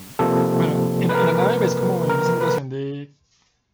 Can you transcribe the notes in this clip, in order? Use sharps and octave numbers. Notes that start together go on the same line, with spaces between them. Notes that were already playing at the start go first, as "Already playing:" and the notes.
C3 F3 A#3 A4
B4
A#4
A#4
B4